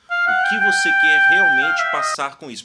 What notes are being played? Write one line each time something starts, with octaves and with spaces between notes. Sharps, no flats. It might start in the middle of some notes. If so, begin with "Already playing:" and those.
F5
F#5
G5
G5
F5
E5
D#5